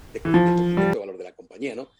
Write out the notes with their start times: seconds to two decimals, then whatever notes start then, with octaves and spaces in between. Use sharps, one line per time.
0.25 E3
0.34 F3
0.77 G3